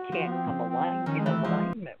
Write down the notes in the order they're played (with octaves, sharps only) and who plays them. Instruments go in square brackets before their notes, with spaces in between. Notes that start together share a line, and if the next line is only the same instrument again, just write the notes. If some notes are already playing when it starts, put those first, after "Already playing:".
Already playing: [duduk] F#4
[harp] F3
[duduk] B3
C4
C4
[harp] D#3 [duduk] C#4
[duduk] G#3
[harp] E3 [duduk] A3
[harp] F3 [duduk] G#3